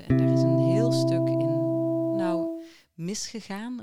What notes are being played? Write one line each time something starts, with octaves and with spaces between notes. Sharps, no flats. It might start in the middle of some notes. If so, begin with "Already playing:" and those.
C3 E4